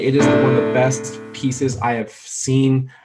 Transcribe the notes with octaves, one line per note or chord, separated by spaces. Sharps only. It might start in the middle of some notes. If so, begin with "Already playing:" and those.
A2 C3 A3 D4